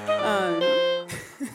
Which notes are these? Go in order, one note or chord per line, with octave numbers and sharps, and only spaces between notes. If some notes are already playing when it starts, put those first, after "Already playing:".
Already playing: G#2
D#5
F3 D5
F3
C5
F3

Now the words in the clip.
Um,